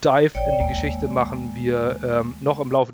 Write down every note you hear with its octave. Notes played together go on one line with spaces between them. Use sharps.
A#1 C#5 D5 G5
D#2 G#3 A#3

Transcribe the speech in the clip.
Dive in die Geschichte machen wir ähm, noch im Laufe